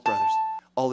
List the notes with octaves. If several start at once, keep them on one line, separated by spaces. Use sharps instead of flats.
A5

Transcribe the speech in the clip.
brothers, All